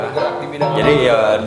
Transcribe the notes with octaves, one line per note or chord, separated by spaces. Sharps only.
B3 F4 G4 B4 C5 D5 A#5
D#3 E3 D4 F#4 A4 C#5 F5 A#5
G#1 C3 D#4 D5 E5 C#6 E6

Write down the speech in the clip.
bergerak di bidang jadi apa ya juga?